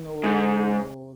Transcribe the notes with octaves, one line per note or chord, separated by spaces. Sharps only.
G#2